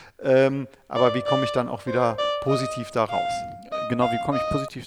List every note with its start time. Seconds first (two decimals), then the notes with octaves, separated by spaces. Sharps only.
0.96 D5
1.27 D5
1.87 C5
2.19 D5
2.49 D#5
3.10 F5
3.72 D#5
4.02 F5
4.33 D#5